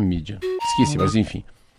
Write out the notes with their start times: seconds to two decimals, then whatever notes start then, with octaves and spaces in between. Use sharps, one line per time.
0.42 F#4
0.60 A#5
0.83 D3
0.99 D3 D#6